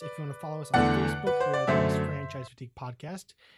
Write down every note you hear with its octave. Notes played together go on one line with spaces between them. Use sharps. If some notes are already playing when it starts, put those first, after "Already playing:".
Already playing: B4 D5
E2 D3 A3 D5 F#5
B4
C5
D5
F#2 D3 A3 C5 E5